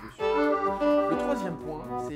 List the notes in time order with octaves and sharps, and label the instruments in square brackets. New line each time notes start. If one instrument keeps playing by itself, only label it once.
[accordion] G3 [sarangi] A4
[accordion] D4
G4
G3
[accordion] G3 [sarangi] D4
[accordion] G4
[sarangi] B3 [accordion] D4
[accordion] G3
B2
B2
B2
B3